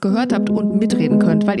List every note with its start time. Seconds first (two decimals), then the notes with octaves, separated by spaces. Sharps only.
0.09 B3
0.30 G#3
0.49 G#3
0.70 G#3
0.90 B3
1.11 G#3
1.30 G#3